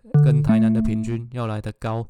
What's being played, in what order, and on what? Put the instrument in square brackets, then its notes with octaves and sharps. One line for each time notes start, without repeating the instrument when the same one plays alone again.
[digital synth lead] D3
A3